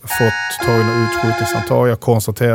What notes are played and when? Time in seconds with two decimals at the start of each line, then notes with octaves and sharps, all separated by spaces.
0.10 F#5 G#5 A#5
0.59 F4 F5 G#5